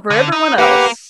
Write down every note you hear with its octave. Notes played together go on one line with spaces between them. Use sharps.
D3
D#4
A#3 G4 B4 F#5